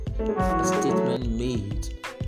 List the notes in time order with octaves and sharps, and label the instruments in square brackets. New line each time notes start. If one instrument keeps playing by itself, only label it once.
[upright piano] A3
G#3
[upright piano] F#3 [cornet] F#4
[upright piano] E3
F#3
E3 G#3
F#3 A3